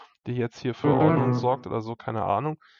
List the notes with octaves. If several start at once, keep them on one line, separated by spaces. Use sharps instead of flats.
D3
C3
D#3
E3
B2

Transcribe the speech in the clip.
die jetzt hier für Ordnung sorgt oder so, keine Ahnung,